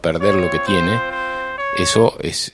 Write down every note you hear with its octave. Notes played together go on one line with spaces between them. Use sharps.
C4 F4 C#5
C5
C5
C#5